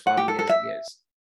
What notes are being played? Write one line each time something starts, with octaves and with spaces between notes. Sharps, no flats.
F#5
G4
A4
A4
E5